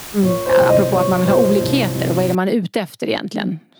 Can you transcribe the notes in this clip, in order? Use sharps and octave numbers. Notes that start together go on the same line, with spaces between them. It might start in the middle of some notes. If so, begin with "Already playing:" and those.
A#2 C#5
C5
C2
D#5
G3 C#5
A#2 C5
C2
C2